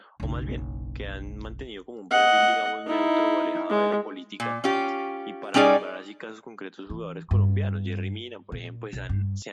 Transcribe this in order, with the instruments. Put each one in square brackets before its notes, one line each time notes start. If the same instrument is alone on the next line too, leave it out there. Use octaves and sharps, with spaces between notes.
[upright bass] F#1 B1
[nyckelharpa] D#5 F#5
D#4 E4
G#3
[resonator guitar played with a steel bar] A#2
C#4 F4 G4
G3 C#4 D#4 G#4 D5
[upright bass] E3
G2
A#2
B1
G2